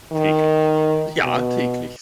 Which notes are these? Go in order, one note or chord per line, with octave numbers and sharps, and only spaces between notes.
D#3
B2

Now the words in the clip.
täglich. Ja, täglich.